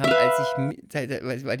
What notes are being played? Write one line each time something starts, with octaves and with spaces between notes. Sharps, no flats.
B4 E5 F5